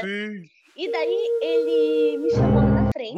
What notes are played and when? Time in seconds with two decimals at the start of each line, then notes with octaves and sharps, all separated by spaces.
0.86 A#4
2.32 C#2 A2 C3